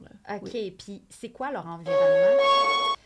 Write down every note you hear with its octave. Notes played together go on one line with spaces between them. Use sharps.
C#5
C#6